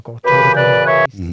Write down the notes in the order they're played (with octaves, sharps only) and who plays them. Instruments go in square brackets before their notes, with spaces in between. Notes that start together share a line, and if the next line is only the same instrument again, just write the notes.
[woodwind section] F#2 C#3 E3 G4 B4
B4 D5
C#5 E5